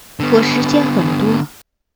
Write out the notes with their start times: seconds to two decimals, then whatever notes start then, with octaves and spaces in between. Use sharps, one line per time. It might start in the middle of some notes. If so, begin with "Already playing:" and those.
0.20 D3 B3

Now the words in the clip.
我时间很多，